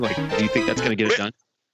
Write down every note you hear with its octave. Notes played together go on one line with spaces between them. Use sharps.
C#5 G5 G#5 A#5 B5
D#3 C#4
A4 A#4 C5 D#5 G5 A5
C5
E4 B5 D#6 B6 D#7
B2 C4 A4 G#5 F#6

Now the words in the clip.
Like, do you think that's gonna get it done?